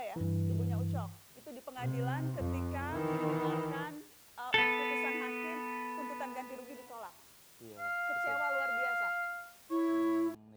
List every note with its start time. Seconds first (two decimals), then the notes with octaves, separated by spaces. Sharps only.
0.16 G2 E3
1.78 C3
2.38 F2
2.92 D#3 E3
4.54 B3 A4
7.79 F5
9.70 E4 C#5